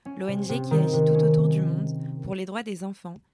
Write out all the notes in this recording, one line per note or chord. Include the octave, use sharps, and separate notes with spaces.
C#4
C3
C3
D#3
C3
C#4